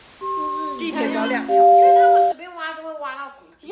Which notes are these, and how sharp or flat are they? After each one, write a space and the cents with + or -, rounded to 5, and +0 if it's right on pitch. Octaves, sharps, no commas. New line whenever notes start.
G4 -30 C6 +40
A3 +35 C#4 +0 F4 +35
G4 +0 D5 +0 F5 +0